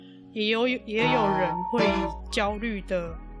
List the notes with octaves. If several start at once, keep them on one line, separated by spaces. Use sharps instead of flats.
B2 D#3 A5 A#5
F#3 E4 D5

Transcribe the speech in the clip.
也有也有人会以焦虑的